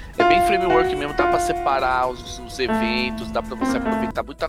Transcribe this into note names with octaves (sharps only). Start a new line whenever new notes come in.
F4
F#4
F4
A3
C4
A#3
A3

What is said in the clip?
é bem framework mesmo, dá para separar os, os, eventos, dá para você aproveitar muita